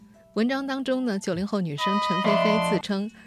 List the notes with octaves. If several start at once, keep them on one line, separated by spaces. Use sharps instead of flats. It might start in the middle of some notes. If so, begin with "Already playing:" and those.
D#5 B5
F3 A3 D4 D5 D#5 C6